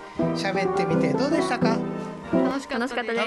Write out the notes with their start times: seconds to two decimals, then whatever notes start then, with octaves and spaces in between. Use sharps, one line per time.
0.19 E3 B3 E4
0.55 G4
0.65 F#4
0.76 G4
0.91 E3 G3 C4 B4
1.14 A4
1.31 E4
1.38 F#4
1.62 E3 G3 B3
2.33 F#3 C4 E4